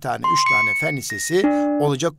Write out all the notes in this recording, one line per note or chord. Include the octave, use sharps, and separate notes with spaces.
C6
C#7
A#6
D4